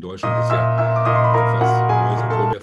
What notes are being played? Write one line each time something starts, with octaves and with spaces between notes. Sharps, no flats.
A#2 D#5 D#6
A#2 E5 E6
A#2 E5 E6
D6
A#2 D#5 D#6
C6
B5
A#2 A#4 A#5
A#2 F#4 F#5
A#2 G#4 G#5
A#2
A4 A5